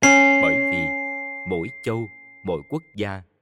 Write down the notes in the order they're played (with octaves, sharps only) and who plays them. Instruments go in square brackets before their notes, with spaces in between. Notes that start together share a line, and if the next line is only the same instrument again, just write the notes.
[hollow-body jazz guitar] C#4 [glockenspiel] C7